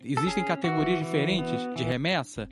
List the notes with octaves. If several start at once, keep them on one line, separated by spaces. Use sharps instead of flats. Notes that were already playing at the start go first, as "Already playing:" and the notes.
A4
C#4 G#4
E3 F#4
E3
B3
E3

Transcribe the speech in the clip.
Existem categorias diferentes de remessa?